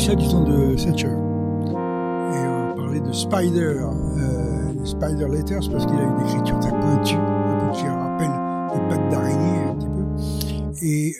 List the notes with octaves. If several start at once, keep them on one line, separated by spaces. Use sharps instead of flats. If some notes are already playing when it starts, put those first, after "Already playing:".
Already playing: D2 C3 G3 A#3
G2 D#3 A#3
F3 C4 F4 A#4
G2 F3 A#3
D2 C3 D#3 G3
D2 D3 G3
A#2 F3 G#3 D4
G#2 G3 D4 G#4
F3 C4 F4
G2 F3 C4 D#4 G#4
D2 D3 G#3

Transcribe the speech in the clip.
ça du temps de Thatcher. Et on parlait de Spider, euh, des Spider Letters, parce qu'il a une écriture très pointue, un peu qui rappelle des pattes d'araignée un petit peu. Et